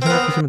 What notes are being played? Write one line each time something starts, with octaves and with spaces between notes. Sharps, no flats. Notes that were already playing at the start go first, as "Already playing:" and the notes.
B3 C4 A#4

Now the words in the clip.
생각하시면